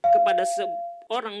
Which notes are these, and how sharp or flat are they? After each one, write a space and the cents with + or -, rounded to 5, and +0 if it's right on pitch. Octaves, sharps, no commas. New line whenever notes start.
F5 -25